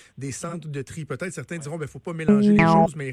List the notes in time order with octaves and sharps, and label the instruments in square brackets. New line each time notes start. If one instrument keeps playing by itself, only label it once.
[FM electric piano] G#3
[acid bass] E3